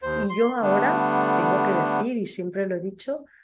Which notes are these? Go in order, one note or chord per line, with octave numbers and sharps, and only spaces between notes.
D#2 C5
C6
D3 G3 A3 B3 D4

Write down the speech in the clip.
Y yo ahora tengo que decir, y siempre lo he dicho,